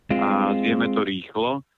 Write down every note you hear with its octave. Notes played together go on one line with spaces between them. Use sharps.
G#3 C4 F4